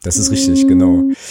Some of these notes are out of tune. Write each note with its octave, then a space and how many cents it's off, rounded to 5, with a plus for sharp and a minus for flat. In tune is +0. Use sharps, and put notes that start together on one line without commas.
C#4 -45